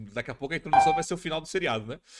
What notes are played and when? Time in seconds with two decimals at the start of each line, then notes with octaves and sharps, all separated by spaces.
0.73 G5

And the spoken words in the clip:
Daqui a pouco a introdução vai ser o final do seriado, né?